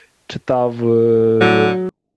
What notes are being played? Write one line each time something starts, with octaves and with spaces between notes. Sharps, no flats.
D3 F#3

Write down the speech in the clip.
читав е,